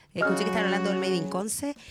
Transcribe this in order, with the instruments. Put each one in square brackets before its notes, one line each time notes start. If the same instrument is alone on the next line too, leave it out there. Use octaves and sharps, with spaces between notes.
[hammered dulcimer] C#3 G#4 [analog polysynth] F#3 [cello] F#4 [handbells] D#5 F6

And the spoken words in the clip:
Escuché que estaban hablando del Made in Conce.